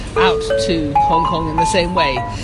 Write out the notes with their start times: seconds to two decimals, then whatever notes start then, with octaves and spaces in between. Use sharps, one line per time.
0.16 A4
0.50 C#5
0.95 G#5
1.13 B5
1.25 C6
1.58 A5
1.97 B5
2.17 F5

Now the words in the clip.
out to Hong Kong in the same way.